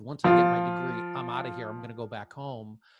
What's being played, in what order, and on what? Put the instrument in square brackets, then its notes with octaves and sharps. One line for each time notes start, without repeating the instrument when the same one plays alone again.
[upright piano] F3 F4